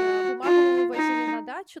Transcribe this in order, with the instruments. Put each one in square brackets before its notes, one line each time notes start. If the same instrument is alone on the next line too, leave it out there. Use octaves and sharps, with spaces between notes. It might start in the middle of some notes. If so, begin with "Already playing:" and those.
Already playing: [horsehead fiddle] F#4
F4
D#4